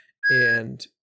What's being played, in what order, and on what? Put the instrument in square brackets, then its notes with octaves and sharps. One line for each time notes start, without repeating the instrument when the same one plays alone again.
[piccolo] G#6